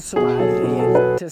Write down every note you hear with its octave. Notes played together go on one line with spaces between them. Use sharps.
B2 G#4
F#3 A4
B2
A4
F#3
B4